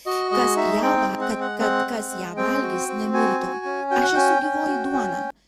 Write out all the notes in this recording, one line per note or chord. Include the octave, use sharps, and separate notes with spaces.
F#4 D#5
G#3 D#5
D#4 E5
C4 G5
G#3
F#5
G#3 G5
F#5
C4 F#5
G#3
G#3
C4 G5
F#4
C4
F#4 G#5
F#4
C#4
F#4 G5
F#5
C#4 G5
C#4
F#4
C#4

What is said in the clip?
kas ją, kad, kad kas ją valgys, nemirtų. Aš esu gyvoji duona,